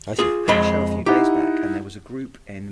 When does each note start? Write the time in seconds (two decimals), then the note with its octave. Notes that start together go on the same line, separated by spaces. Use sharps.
0.19 F4 G#4
0.48 F2 G#3 B5
1.06 D#4 E4 G4 F#5